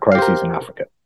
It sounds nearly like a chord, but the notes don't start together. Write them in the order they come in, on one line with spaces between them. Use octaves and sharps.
F5 G4 C5 A#4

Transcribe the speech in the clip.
crises in Africa.